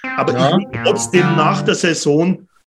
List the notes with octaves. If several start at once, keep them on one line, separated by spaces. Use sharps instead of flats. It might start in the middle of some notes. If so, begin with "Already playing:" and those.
C4
A#2
D3 F3 G3 F#4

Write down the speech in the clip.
aber ja. ich will trotzdem nach der Saison